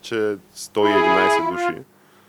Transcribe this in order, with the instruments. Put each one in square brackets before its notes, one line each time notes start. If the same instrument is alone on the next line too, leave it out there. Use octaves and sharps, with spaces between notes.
[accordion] E4 [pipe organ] G#4
[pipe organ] F4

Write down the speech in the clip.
че 111 души,